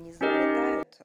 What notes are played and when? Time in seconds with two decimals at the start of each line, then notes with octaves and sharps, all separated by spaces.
0.21 C#4 D#4 G4 A#4 D#5